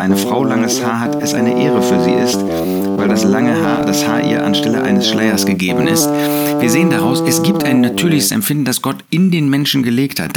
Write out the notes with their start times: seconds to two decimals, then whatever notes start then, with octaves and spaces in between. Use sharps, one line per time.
0.09 G2
0.25 B2
0.40 A2
0.65 B2
0.73 C3
0.80 B2
1.05 D3
1.21 D3
1.37 B2
2.33 G2
2.48 E2
2.65 F#2
2.81 G2
2.97 G2
3.08 B2
3.13 A2
3.28 C3
3.41 D3
3.53 E3
3.65 D3
3.77 D3
4.72 C3
4.88 B2
5.05 A2
5.21 A2
5.36 G2
5.68 B2
5.84 E3
6.01 D3
6.64 E3
7.54 E3
7.60 D3
7.76 B2
7.92 G2
8.07 G2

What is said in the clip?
eine Frau langes Haar hat, es eine Ehre für sie ist weil das lange Haar, das Haar ihr anstelle eines Schleiers gegeben ist. Wir sehen daraus, es gibt ein natürliches Empfinden, das Gott in den Menschen gelegt hat.